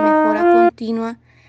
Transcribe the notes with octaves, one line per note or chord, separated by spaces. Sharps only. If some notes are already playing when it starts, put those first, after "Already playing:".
Already playing: D#4
F4